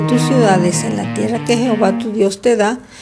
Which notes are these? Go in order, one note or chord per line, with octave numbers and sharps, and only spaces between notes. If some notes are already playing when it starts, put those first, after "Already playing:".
Already playing: D#3
B2
G#2
A#2
A#2
D3
A#2